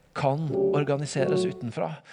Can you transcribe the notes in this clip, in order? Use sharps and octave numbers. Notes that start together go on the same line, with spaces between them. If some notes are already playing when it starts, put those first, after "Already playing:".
D2 C#3 F#3 G4
A2 F#3 F#4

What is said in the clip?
kan organiseres utenfra,